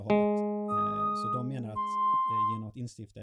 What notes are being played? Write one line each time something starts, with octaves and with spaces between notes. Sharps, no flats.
G#3
D#6
C6